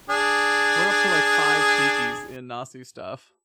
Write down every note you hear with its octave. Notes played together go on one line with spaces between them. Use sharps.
D4 G#4